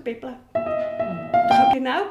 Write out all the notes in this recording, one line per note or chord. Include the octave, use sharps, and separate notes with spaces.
E5
D#5
E5
F5
G5